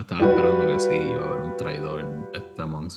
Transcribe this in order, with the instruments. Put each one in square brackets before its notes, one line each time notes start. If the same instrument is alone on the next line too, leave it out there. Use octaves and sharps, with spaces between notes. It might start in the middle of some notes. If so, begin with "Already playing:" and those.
[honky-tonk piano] G3 F4 F#4 B4